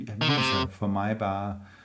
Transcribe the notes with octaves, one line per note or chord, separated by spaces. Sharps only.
D#3
D3
C3